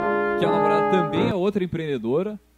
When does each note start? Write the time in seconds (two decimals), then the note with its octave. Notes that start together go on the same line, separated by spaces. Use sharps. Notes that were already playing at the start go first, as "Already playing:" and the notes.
Already playing: D3 G#3 D4 F4
0.42 D3 G#3 D4 G#4
1.15 A#2 F3 A#3